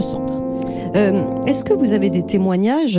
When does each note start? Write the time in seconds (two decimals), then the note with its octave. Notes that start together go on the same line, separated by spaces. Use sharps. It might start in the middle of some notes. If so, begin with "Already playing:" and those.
Already playing: F2 D#3 A#3 C4
0.39 A1 A2 F3 A#3
0.99 C4
1.59 F#2 F3 A3 C4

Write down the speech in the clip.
centre. Euh, Est-ce que vous avez des témoignages,